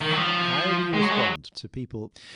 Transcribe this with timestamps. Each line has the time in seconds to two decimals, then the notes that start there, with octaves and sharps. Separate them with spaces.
0.01 D#3
0.11 F#3
0.17 F3
0.93 G#3
1.01 F#3
1.10 G#3
1.18 F#3